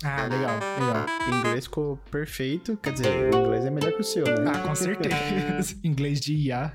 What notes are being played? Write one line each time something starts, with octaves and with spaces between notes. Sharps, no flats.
A2
G#2
G#3
G3
B3
D2
E4
E4
G4
G#3
D#4
C3
F#4
A4
D4
F#3
D3